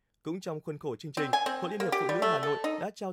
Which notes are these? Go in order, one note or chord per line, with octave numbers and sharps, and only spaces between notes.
C4
G#5
C4
A#3
G4
G3
A3
A4
D#4